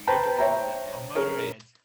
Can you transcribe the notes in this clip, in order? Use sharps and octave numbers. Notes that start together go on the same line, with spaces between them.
B4 C5 G5 A5 A#5
C5 C#5 E5 G5 A#5
C#4 G#4 A#4 C#5